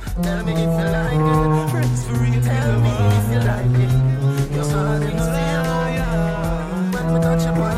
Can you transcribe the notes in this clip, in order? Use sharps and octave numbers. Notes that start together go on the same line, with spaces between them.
F3
E3
D#3
B2
B2
A#2
G#2
A#2
B2
C3
C#3
D3
E3
E3
E3
F#3
E3